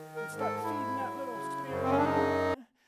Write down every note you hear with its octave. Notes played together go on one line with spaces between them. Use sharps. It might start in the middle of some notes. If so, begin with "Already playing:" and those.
Already playing: D#3
A#4
G#2
A4
G#2 E4
F#3
C#3
F#2
C4
C#4
D4
F#2 D#4